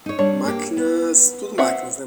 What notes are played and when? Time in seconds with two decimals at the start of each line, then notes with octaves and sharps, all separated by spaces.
0.06 D#4 C#5
0.19 G3 D4 C#5
0.45 A#3 G4
0.77 B3
1.58 C4 E5 F#5